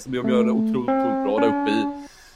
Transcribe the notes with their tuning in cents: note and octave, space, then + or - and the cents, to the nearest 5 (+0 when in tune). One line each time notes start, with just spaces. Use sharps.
A3 +0
C4 +35
C#4 +45